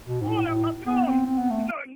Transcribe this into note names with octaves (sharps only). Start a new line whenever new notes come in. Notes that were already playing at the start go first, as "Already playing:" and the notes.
B2
G#2
A2
A2
B3
C4
C4
B3
A3